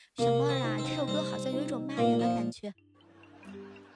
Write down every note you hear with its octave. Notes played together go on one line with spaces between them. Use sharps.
C3 A#3
C4
D#4
C4
G3 C4
D#4
A#2 A#3
F3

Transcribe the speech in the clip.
小妹儿啊，这首歌好像有一种骂人的感觉。